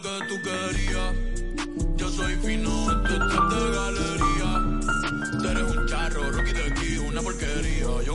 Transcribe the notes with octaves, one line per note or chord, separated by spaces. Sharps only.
A#3 A6
G2
A6
G2
A#3 A6
A#3
F3
D4
E3
D4
D4 G6
A3
D4
G2 E6
G6
G3
F6
E3
D6
A#3
A#3
E3
D3 D6
D2
E6
D2
D3 F6
F6
D2
G6
D2
E6
A#3 F6
C#2 F6
F3 G6
A#3 G6
A#6
A#3
C#7
C#3
A#6
D2
A#3
A#3
E3
A#3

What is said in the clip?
que tú querías yo soy fino, esto es trap de galería. Tú eres un charro, Rocky de aquí, una porquería. Yo